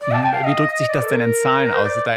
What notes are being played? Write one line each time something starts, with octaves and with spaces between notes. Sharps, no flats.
D5
A5
G5
F5
D#5
D5
A4
A#4
C5
D5